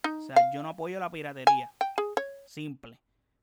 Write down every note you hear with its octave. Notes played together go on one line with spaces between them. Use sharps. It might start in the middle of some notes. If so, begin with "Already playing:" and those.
D#4
F5
G#5
G5
G#4
C#5